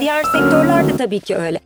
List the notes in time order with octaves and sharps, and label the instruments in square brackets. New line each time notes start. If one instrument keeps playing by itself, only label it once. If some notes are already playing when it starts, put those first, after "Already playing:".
[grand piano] E6
D3 F#3 A#3 C#4 F6
D#3 F#3 A3